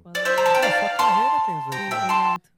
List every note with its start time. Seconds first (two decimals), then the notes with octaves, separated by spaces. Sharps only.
0.15 D5
0.25 C5 E5
0.38 A#5
0.46 A5
0.55 G5
0.62 D5 F5
0.99 A5 C6
1.72 G5 A#5
1.91 E5 G5
2.09 A5 C6